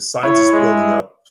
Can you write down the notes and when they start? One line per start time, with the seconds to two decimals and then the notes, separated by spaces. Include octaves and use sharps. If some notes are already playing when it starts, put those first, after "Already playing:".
0.23 E4 C#5
0.52 G#3